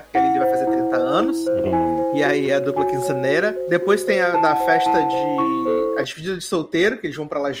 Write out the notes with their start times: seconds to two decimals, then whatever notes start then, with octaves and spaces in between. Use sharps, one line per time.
0.15 E4 F#5
0.41 C5
0.67 E4
0.93 C5
1.20 E4
1.47 C5
1.72 E4 G#5
1.98 C5
2.24 F#4
2.51 C#5
2.76 F#4 G#5
3.04 C#5
3.29 F#4
3.56 C5
3.82 F#4
4.07 C5
4.34 E4 A5
4.52 F#5
4.60 C5
4.70 F#5
4.86 E4 A5
5.13 C5
5.38 E4 C#6
5.65 A4 C5